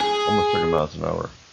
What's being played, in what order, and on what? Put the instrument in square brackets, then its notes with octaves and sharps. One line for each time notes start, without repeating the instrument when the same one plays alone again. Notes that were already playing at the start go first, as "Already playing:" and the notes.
[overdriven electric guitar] G#4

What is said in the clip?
almost 30 miles an hour.